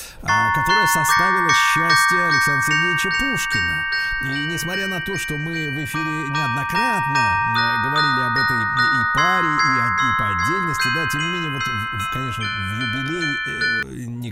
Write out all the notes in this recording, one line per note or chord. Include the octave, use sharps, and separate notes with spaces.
A#5 C#6 F#6 A6 C7
A#5 C#6 F#6 A6 C7
D6 G6 A#6 C#7
D6 G6 A#6 C#7
D6 G6 A#6 C#7
D6 G6 A#6 C#7
G6 A#6 C#7 F7
G6 A#6 C#7 F7
G6 A#6 C#7 F7
G6 A#6 C#7 F7
G6 A#6 D7 F#7
G6 A#6 D7 F#7
G6 A#6 D7 F#7
G6 A#6 D7 F#7
A#5 D6 G6 A#6 D#7
A#5 D6 G6 A#6 D#7
A#5 D6 G6 A#6 D#7
A#5 D6 G6 A#6 D#7
D#6 F#6 A#6
D#6 F#6 A#6
D#6 F#6 A#6
D#6 F#6 A#6
C6 E6 G#6 C7
C6 E6 G#6 C7
C6 E6 G#6 C7
C6 E6 G#6 C7
E6 G6 C7 D#7 F#7
E6 G6 C7 D#7 F#7
E6 G6 C7 D#7 F#7
E6 G6 C7 D#7 F#7
F#6 A6 D7 G7
F#6 A6 D7 G7
F#6 A6 D7 G7
F#6 A6 D7 G7